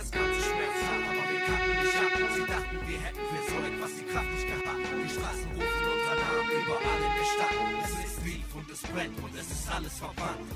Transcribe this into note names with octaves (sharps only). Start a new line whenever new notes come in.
F#4
G#4
F#4
G#4
F#4
F#4
A#4
G#4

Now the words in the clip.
Das ganze schmerzhaft, aber wir kacken nicht ab. Sie dachten, wir hätten für so etwas die Kraft nicht gehabt. Die Straßen rufen unser Namen überall in der Stadt. Es ist wie und es brennt und es ist alles verbrannt.